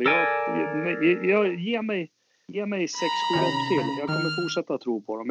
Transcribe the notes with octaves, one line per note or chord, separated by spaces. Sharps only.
A4 A#4 D5 G#5
A#5 B5
C3 D#3 C#4
C#3
D#3 F6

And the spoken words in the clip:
Jag, jag, jag, ger mig Ge mig 6-7 lopp till. Jag kommer fortsätta tro på dem.